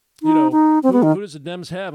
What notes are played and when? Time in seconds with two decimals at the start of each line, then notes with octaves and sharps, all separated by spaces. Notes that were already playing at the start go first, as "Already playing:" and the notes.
0.22 D#4
0.52 D#4
0.83 C4
0.93 B3
1.03 D#3